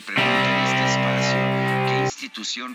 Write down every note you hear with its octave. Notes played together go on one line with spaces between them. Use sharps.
C3 G3